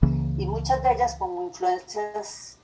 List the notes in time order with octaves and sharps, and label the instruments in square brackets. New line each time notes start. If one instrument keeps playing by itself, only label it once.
[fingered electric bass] C#2 C#3 E3 A#3